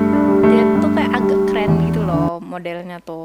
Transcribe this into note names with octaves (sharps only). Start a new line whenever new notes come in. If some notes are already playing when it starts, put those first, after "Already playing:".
Already playing: G2 A3
D4
G3
A3
G2
G3
E2
D3